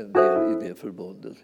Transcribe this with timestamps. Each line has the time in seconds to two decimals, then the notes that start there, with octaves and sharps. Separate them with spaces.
0.15 D4 F#4 A4 C5 E5
0.36 E4